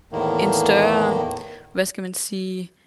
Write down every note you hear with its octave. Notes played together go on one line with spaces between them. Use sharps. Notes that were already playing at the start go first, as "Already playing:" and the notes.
E2 A2 D#3 A#3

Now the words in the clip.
en større, hvad skal man sige,